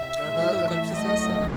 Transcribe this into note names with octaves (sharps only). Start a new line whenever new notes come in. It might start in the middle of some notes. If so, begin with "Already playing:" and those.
Already playing: E5
A2 G#3
A2 E3 A3
A2 F#3 A3 D#5